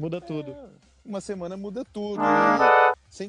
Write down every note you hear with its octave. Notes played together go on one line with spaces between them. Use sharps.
G#3 A#3 D4
G#4 A4 B4 D5 D#5 F#5